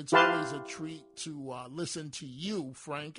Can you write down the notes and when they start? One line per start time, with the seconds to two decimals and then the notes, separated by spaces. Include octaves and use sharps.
0.12 E4 G4 B4 F5 A5 C6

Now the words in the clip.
it's always a treat to uh, listen to you, Frank.